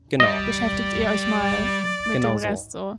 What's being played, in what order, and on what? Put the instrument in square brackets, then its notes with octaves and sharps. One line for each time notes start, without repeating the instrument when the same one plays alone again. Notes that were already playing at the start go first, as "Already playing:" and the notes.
[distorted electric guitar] G3 [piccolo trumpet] D5 [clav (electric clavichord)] D#5